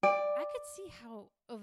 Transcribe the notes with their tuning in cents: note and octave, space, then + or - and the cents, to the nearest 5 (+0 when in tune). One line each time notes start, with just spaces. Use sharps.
D5 +5 G5 +30